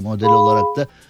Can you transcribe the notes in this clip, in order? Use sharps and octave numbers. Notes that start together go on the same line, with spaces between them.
G#4 F5 B5